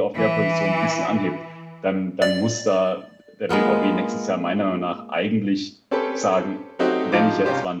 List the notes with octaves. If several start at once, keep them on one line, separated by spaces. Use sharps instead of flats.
E3
D5
G#3 A#3 B3 F4
C4 C#4 G4 A4 B4
F#3 A3 C4 D#4 F#4 G4
G#2 F3 F4 D6
C2 C#4 F4 G4 C5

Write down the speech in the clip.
auf der Position ein bisschen anhebt, dann, dann muss da der BVB nächstes Jahr meiner Meinung nach eigentlich sagen, wenn nicht jetzt, wann